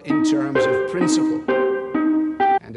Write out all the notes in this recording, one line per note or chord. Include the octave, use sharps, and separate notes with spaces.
D#4
G4 C5
D#4
G4 C5
D#4
G4